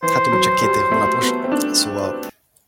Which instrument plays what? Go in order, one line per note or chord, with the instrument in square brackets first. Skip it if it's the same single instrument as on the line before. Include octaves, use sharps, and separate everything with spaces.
[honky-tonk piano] E3 [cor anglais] C5
[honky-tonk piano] F#3
G3
A3
B3
C4
D4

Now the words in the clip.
hát ő még csak két hónapos, szóval